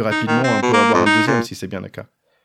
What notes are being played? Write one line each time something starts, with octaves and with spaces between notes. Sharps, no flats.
D#4
D#3
C4
B2
A#3
F2
D#4
A#2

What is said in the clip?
rapidement, on peut avoir un deuxième si c'est bien le cas.